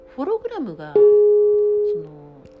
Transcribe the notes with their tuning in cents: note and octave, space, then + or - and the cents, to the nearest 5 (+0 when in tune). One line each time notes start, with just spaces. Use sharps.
G#4 +5